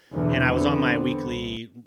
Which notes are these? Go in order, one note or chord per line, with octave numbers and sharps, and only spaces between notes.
E2 B2 D3 E3
D3 B3 C4
C2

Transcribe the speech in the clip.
And i was on my weekly